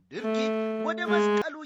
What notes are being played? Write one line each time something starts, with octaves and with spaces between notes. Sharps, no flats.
A3
G#3